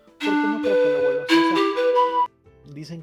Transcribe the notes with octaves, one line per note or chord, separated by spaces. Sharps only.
D4
B4
E4
G4
B4
B5